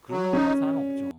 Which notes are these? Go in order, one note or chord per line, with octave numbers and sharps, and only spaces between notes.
F#3
C#4 D#4